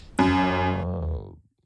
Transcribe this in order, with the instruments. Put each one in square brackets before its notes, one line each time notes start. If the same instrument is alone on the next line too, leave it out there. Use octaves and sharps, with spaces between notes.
[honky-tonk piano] F#2